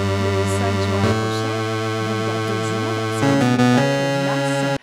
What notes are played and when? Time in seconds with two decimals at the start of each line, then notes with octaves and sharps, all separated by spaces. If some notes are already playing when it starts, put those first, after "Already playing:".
Already playing: G2 G3
1.03 A2 A3
3.22 C#3 C#4
3.41 B2 B3
3.59 B2 B3
3.77 C#3 C#4